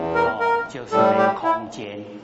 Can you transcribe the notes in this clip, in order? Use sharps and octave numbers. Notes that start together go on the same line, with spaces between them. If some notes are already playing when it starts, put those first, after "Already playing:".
Already playing: E2
A#4
A#4
A2 G3 A4
G4
E4